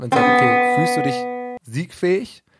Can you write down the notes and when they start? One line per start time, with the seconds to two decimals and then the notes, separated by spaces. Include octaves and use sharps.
0.12 C4
0.16 B3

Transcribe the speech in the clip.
Wenn du sagst, okay, fühlst du dich siegfähig?